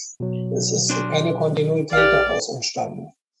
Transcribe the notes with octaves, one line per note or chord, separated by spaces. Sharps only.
B2 F#3
D4 C5
A#1 G4 D5 F5 F6